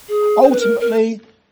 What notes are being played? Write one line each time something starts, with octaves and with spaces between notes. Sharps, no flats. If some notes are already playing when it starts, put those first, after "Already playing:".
G#4
C5
B4
A#4
A#4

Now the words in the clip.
Ultimately,